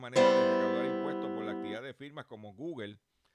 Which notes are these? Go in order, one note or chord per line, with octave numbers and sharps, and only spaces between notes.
G3 B3 E4 C5